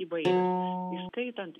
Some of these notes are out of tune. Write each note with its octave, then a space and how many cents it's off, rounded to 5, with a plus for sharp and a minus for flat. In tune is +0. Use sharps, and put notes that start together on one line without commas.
F#3 -25